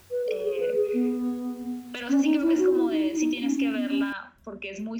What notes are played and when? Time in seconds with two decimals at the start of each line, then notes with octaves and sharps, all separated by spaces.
0.11 B4
0.27 A4
0.43 G#4
0.60 B4
0.76 G#4
0.93 B3
2.09 C#4
2.25 D#4
2.42 E4
2.58 F#4
2.74 E4
2.91 D#4
3.15 D#4
3.41 C#4
3.57 C#4
3.74 B3
3.90 C#4